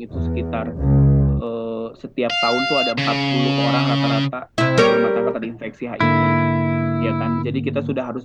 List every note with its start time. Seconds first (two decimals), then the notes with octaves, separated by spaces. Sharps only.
0.11 E2
0.77 C#2
2.30 F5
2.98 C#3
4.58 C3 E4
4.78 G3 A#4 C#5
6.00 G#2 D3 A#3 E4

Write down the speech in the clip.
itu sekitar uh, setiap tahun tuh ada 40 orang rata-rata ibu rumah tangga terinfeksi HIV. Ya kan? Jadi kita sudah harus